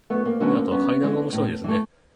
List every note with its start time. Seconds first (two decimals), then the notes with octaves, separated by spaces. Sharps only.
0.10 F#2 A3 B3
0.25 A#3 C4
0.40 D3 F#3 A3 B3 C#4
0.56 A#3 C4
0.71 G2 B3 C#4
1.03 E3 G#3
1.33 A2
1.64 E3 A3